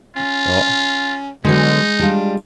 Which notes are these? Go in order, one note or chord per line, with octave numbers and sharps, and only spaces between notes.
C#4 F4
B2 D3 F#3 G#3 D#4
G3 D4 F4